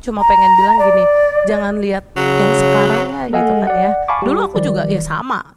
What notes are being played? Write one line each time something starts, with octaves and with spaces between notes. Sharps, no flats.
A#5
D5
C#3 F#3
A4 D#5 F5 F#5 G#5
D5 F#5
F5 G#5 A5 B5 C#6 D6
G3 G4
D#3 F3 G3 D5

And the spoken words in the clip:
cuma pengen bilang gini, jangan lihat yang sekarang ya gitu kan ya. Dulu aku juga ya sama